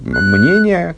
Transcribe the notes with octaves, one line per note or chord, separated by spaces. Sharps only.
F#6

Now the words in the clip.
мнения,